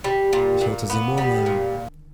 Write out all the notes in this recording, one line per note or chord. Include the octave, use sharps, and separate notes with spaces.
G3
A#2
A#2
B3
G3
A#2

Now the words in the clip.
Ich hörte sie murmeln.